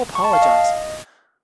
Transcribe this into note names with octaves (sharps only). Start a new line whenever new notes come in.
C#6
A5
F5
D#5